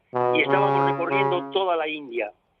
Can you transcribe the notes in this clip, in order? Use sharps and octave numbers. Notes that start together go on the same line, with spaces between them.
B2
C#3
C#3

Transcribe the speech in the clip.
y estábamos recorriendo toda la India.